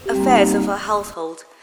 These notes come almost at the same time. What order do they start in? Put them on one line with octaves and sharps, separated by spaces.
G4 C4 G3 A#3 D#4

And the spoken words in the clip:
affairs of her household